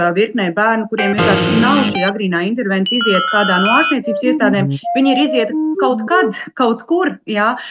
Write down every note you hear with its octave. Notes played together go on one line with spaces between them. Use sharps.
G4 C5 F#5
G#1 F#2 E3 F3 F5
G#2
G5
F#7
F6
E6
F#6
D#7
D5
D#4
C4
C#3
F5
F#5
D#5
D#4
G4
A3
A4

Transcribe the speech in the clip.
virknē bērnu, kuriem vienkārši nav šī agrīnā intervence iziet kādā no ārstniecības iestādēm. Viņi ir iziet kaut kad, kaut kur, jā,